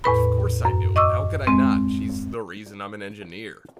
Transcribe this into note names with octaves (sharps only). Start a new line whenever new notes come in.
E2 A2 B4 B5
F#2
D#5 C#6 D6 E6
G#3 C4